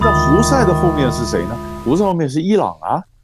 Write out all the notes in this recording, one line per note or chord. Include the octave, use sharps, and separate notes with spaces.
D2 D#3 G#3 F4 E5 B5 D#6 A6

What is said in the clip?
那胡塞的后面是谁呢？胡塞后面是伊朗啊，